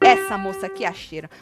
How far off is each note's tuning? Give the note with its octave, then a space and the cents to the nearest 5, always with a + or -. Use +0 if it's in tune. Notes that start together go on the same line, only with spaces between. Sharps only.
G4 -20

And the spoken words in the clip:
Essa moça aqui é a cheira.